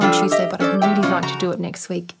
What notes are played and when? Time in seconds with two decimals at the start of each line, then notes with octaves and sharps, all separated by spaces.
0.01 F3 G3 D4 F4 A4 G5
0.31 G4 D#5 E5
0.60 C#4 A4 C5 D5
0.82 E2 G4 E5 G5
1.03 B2 F3 C#4
1.23 C#3 F#4 A#5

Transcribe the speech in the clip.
on Tuesday, but I'd really like to do it next week.